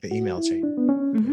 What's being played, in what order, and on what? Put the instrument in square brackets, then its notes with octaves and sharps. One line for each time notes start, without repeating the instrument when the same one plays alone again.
[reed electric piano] F#4
E4
D4
B3
C#4